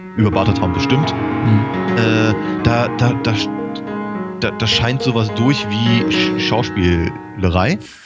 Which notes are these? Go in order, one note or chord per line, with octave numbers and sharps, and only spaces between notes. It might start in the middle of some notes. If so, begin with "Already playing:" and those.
Already playing: F#3
D#3
A#2
C#3
C#3
C#3
A#2
F#2
G#2
A#2
C#3
F#3
F#3
D#3
G#3
D#3
F#3
G#2
G#2
A#2
C#3
D#3
G#3
A#3
G#3
F#3
G#3
A#3
A#3
G#3
G#3
F#3
D#3
F#3